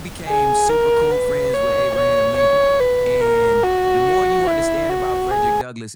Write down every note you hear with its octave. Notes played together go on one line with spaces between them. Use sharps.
G#4
A#4
B4
C#5
C#5
C#5
B4
A#4
F#4
E4
F#4
G#4